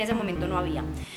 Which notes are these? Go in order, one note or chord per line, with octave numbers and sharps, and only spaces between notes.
A3
G3
F3
D2 C3 D#3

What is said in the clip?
ese momento no había.